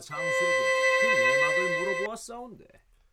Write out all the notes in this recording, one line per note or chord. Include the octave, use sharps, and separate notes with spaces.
C5 B6